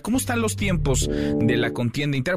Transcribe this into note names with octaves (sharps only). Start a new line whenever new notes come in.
G2
D#1 D2
D2 A2 B3